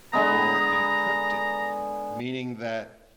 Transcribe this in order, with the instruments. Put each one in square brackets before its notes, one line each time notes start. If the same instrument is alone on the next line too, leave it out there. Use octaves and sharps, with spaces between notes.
[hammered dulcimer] D3 G#3 B3 [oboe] A#5